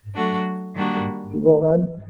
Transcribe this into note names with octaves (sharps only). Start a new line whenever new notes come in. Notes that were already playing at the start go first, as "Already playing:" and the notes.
F#3 A3 D4 F#4
D#3 G3 A#3 D4 F#4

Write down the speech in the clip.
واقعا